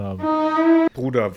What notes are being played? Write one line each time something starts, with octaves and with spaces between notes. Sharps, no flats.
D#4
E4